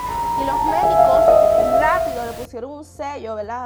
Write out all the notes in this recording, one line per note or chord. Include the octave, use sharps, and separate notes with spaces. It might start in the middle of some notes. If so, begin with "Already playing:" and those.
Already playing: B5
A#5
A#5
A#5
A5
G#5
E5
F5
E5
D#5
E5
E5
F5